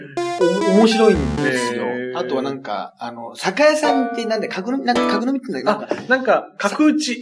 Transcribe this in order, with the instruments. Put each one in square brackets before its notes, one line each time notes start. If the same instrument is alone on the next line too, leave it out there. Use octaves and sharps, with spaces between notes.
[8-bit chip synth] F4
B4
E4
G5
D2
D3
B5
[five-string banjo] A#3 F#5
[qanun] B3 E4 D#5 [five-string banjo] D4 A4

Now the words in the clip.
お、面白いんですよ。あとはなんか、あの、酒屋さんに行って、なんで、角飲み、なん角飲みって言うんだけど、なんか、あ、なんか、角打ち。